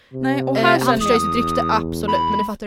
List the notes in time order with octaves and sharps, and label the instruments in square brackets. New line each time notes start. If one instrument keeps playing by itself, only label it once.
[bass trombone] C3
[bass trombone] E2 [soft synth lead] D#6
[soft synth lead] B5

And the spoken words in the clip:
Nej och Eh, här han känner förstör ju jag, sitt rykte, absolut, men ni fattar